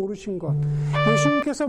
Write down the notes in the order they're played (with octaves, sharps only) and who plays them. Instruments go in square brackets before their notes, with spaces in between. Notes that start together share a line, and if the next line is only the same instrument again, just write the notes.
[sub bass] D3
[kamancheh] D5